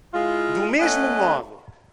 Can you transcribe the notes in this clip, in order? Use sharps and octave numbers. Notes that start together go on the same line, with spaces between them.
G#3 E4 F4
A3 C#4 D#5 F#5 G#5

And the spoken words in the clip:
Do mesmo modo